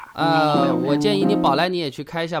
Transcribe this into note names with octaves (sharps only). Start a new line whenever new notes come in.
D3
F3 C4 D#4
D3
F3 C4 D#4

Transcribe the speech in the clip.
呃，我建议你宝来你也去开一下。